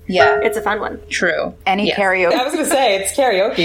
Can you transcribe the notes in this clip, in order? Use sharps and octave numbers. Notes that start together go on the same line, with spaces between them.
G#4 E5 F5 F6 F#6 A#6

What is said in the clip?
Yeah, It's a fun one. true. Any Yes. karaoke. I was gonna say it's karaoke.